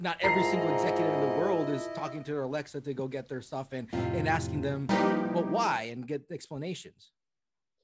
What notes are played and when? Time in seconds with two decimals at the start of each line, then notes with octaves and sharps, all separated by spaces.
0.23 G#2 E4 F4 A#4 D#5 A5 A#5 C7
3.93 F2 A2 C3 F4
4.89 F3 G3 A#3 D#4 E4 G4 B4